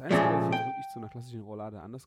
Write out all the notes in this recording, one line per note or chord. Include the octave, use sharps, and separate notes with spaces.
A#2 C#3 F3 G#3 A3
G5